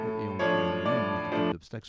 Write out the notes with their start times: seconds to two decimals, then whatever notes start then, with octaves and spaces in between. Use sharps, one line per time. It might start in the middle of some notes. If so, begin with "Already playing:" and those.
Already playing: A2 A4
0.39 F3 A3 D4 C#5
0.85 A2 D5
1.32 F3 A3 D4